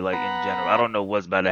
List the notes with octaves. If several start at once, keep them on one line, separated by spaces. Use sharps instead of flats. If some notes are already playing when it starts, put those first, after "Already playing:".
B3 F#5 A#5 B5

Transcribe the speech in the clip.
Like in general, I don't know what's about to.